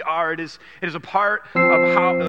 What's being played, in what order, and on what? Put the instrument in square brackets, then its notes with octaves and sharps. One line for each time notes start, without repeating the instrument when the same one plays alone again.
[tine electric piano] F3 C4 E6 C7